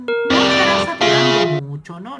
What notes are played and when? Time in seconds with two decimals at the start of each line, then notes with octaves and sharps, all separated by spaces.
0.08 A#4
0.30 F2 G3 C4
0.50 A6 D7
1.01 F4 G#4 E5 F5